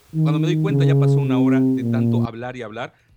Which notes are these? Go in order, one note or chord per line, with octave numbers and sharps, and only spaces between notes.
D#3
C#3
C3
A#2